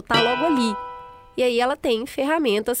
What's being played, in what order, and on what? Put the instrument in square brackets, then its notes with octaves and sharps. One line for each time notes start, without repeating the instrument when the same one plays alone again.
[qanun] B4 E5 G5 B5